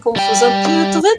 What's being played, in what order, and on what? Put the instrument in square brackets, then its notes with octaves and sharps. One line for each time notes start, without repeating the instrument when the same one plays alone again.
[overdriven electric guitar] G3 G5